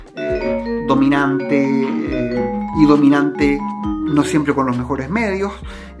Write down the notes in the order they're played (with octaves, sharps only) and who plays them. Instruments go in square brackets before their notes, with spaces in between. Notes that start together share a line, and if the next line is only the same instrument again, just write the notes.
[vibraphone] F#4 E5
D#5
A#3 C#5
A#3 A#4
D#4
F#4
A#3 C#5
A#3
D#4
F#4 D#5
B4
G#3
G#3
B5
D#4
F#4
G#3
G#3 B5
D#4
F#4